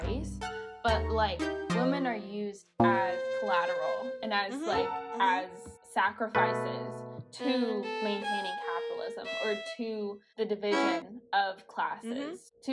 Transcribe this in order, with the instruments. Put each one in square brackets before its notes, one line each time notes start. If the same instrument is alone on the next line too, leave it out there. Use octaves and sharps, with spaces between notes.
[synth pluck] B1 G2
A4 F#5 F6 F#6
D#2 A4 A#5 C#6
D#4 E4 G4 G6
F3 C5 D#5 D6 A#6
[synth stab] A#2 [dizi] C5
[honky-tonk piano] A#4 F#5 A5 A#5 E6
[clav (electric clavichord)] B2 A3 B4
[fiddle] B3
A4
G#5
A#4
E5
[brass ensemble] B3 C#4 [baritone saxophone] E4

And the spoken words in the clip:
race. But like, women are used as collateral and as mm-hmm. like mm-hmm. as sacrifices to maintaining capitalism or to the division of classes mm-hmm.